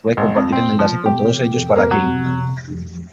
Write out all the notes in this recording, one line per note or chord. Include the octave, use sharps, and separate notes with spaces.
G#1
F2
C4
F3
G4
A#3
F#3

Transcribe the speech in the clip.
Puede compartir el enlace con todos ellos para que